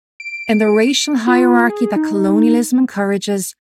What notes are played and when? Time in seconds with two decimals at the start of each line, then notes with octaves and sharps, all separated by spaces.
0.20 D7
1.27 F4
1.70 G#4
1.96 D#4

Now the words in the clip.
In the racial hierarchy that colonialism encourages,